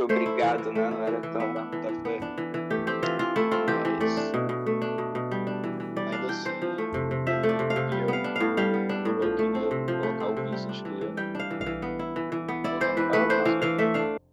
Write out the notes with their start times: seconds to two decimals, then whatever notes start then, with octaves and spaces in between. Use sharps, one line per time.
0.09 A3 C5
0.26 E4
0.43 E3
0.58 E3
0.75 A3
0.91 E4
1.07 E3
1.23 E3
1.40 B3 E5
1.56 D4
1.72 E3
1.89 E3
2.05 B3
2.22 D4
2.38 E3
2.54 E3
2.70 A3 G4
2.87 C4 G4
3.03 E3 F4
3.19 E3 F4
3.36 A3 E4
3.51 C4 F4
3.68 E3 G4
3.85 E3
4.00 A3 D5
4.17 D4
4.34 B2
4.49 B2
4.66 A3
4.82 D4
4.98 B2
5.15 B2
5.31 G3
5.47 D4
5.64 E3
5.80 E3
5.96 G3 D5
6.12 D4 F5
6.28 E3 G5
6.45 E3 C5
6.62 F3
6.78 A3
6.94 C3
7.11 C3
7.27 F3 E5
7.43 A3
7.49 D5
7.59 C3
7.70 F5
7.76 C3
7.92 G3
8.08 B3 F5
8.24 D4
8.36 A2 F5
8.57 G3 F5
8.74 B3
8.89 D4
9.05 A2
9.22 F3
9.39 A3
9.55 C4
9.71 C3
9.88 F3
10.03 A3
10.20 C4
10.37 C3
10.52 G3
10.69 D4
10.85 E3
11.01 E3
11.17 G3 G5
11.35 D4 F5
11.51 E3
11.61 F5
11.66 E3
11.82 B3
11.99 E4
12.16 E3
12.32 E3
12.48 B3
12.64 E4 D5
12.81 E3 C5
12.97 E3 B4
13.13 A3 B4
13.30 D4 C5
13.45 E3 F5
13.62 E3 F5
13.78 A3 E5
13.94 D4 F5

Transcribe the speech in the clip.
obrigado, né? Não era tão não botava muita fé. Mas ainda assim ele via o, que o Van Gogh queria colocar, o Vincent queria, né? Colocar nas uhum. e